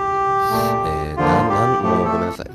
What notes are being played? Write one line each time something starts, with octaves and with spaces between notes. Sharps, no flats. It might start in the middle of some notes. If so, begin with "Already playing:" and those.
Already playing: G4
A#2 A3
D3 F3 A#3 F4
G4
A2 F3 A3 G4
A3 A4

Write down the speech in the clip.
えー、なんなんもうごめんなさい。